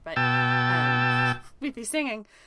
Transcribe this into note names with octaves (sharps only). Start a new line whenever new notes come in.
B2 G5 A5 E6